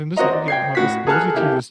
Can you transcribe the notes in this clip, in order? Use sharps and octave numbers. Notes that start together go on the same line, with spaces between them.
C4 F#4 C#5 D#5 A#5
D5
G5 G#6 C7
A2 F#4 B6
G#4 A4 G#5 A5 F6 F#6
C#3 A#3 E4 G4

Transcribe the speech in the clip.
wir müssen irgendwie auch mal was Positives